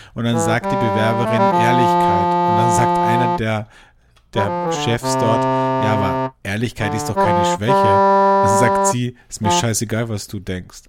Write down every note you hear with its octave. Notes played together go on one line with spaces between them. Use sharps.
E3
G3
A3
G3
F3
G3
F3
E3
D3
C3
D3
G3
F3
G3
F3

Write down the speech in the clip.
Und dann sagt die Bewerberin Ehrlichkeit. Und dann sagt einer der, der Chefs dort, ja, aber Ehrlichkeit ist doch keine Schwäche. Dann sagt sie, ist mir scheißegal, was du denkst.